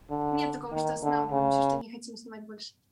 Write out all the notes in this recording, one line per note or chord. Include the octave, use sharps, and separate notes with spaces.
D3
D#3
D3
C#3